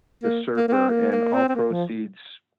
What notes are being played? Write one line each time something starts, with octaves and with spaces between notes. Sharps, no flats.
A#3
A#3
A#3
C4
A#3
A#3
C4
C4
A#3
F3